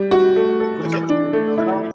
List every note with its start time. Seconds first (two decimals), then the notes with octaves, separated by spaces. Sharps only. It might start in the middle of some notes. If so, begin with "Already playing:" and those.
Already playing: G3
0.11 F#4
0.36 A3
0.60 A4
0.85 E3
1.09 D4
1.33 A3
1.58 E4